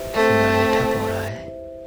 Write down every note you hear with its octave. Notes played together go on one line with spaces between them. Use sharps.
A3 C4